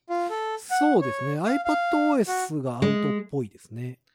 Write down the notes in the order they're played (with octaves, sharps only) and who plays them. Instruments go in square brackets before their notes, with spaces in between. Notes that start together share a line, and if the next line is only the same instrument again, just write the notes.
[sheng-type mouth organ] F4
A4
F#5
C#5
F5
F5
F#4
[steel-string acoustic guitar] G#3